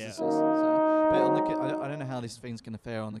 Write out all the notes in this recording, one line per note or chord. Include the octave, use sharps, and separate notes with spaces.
F#2 D#3 A#3 D#4
G#2 F#3 C4